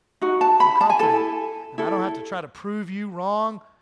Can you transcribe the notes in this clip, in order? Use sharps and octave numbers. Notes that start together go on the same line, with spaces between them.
D#4 F#4
A5
B5
A5
G#5
E4 A4 A5
E4 A4